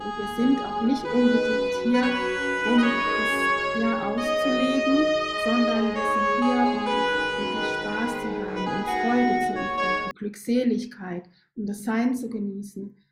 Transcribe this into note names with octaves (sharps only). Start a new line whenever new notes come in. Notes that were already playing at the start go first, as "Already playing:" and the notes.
Already playing: G#4
D#2
D#3 F#3
D#2
D#3 G#3
D#2 B4
D#3 G#3
F#2
F#3
F#2 B4
C#5
F#3 B4
F#2
D#3 G#3
D#5
F#2 C#5
D#3 G#3
F#2
C#3 G#3
F#2
C#3 G#3
G#2 D#5
D#3 F#3
G#2
D#3 F#3
G#2
G#3
G#2
G#3
G#2 C#5
G#3
G#2 G#4
G#3 G#4
F#2 B4
D#3 G#3
F#2
D#3 G#3
G#2
D#3 G#3
G#2
D#3 G#3
B4
D#2 G#4
G#4
D#3 G#3 F#4
D#2
D#3 G#3
D#2 C#5
D#3 G#3 C#5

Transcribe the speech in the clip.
Und wir sind auch nicht unbedingt hier, um das ja auszuleben, sondern wir sind hier, um wirklich Spaß zu haben, um Freude zu empfinden, Glückseligkeit, um das Sein zu genießen.